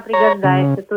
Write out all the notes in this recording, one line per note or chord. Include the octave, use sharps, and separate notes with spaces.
C#5 A#5
C#3